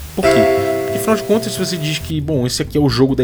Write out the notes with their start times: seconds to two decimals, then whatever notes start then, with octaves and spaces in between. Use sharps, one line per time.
0.23 C3 E4 F5 C#6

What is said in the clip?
Por quê? Porque afinal de contas, se você diz que, bom, esse aqui é o jogo da